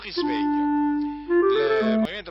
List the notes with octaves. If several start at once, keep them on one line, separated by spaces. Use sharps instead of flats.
F4
D4
F4
G4
A4
A4
A3